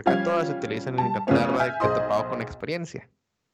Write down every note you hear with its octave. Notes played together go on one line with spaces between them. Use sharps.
F3 G3 C#4 F5 G#6
G3 A5
C#3 F3 A3 B3 C#4 C#5
E5 G#5 F6 G6
B1 G#4 C5 D#5 C6 D#6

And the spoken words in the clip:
acá todas se utilizan en Inglaterra de que te pago con experiencia.